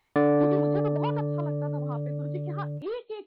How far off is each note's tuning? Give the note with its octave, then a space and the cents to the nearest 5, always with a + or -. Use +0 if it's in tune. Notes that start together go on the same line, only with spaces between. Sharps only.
D3 -5 D5 -10